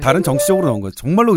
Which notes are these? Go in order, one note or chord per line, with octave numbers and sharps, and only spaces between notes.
B4
F4
C5
D5